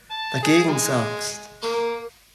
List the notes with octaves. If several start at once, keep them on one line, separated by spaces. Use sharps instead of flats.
A5
G#4
G#3
A#3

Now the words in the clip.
dagegen sagst.